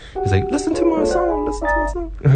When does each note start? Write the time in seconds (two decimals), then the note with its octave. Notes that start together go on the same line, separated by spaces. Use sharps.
0.15 F#4 G4 F#5
0.72 F4 G#4 B4 C#5
0.97 G#3 A#3 F4 A4 C#5
1.09 C5 D5 F#5 F#6
1.28 G#4 G#5 B5
1.61 D5 E5 G#5 A#5 D#6 A6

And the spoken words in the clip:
He's like, "Listen to my song, listen to my song."